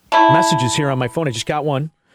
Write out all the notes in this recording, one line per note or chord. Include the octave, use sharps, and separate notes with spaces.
A3 E4